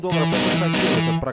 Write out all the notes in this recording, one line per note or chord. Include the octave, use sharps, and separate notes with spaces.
E3
G3 B3 D#4
E3
G3 B3 D#4
E3